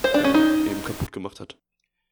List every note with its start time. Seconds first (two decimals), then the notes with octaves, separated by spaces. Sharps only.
0.04 C5
0.14 D4
0.24 C#4
0.34 D#4